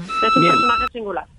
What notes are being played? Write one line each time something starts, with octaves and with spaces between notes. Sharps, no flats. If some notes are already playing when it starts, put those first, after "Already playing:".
E6